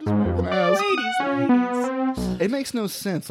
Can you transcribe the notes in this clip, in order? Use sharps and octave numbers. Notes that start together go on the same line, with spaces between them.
G#2
F2
D5
D#6
F#5
C#4
B3
C4
B1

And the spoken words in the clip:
Just wear your mask. Ladies, ladies. It makes no sense.